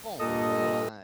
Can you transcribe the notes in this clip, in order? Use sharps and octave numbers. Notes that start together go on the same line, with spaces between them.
G2 A#2 A4 D#5